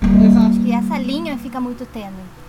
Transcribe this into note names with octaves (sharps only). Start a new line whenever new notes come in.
G3 A#3